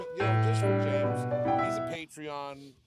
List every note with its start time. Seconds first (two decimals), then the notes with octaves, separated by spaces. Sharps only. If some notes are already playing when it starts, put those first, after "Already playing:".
Already playing: B4
0.20 A2
0.62 G3 D4
0.93 D5
1.03 B2 B4
1.31 D5
1.45 B3 E4 G5
1.58 E5